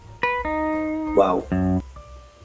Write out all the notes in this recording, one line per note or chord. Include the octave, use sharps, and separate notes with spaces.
B4
D#4
F#2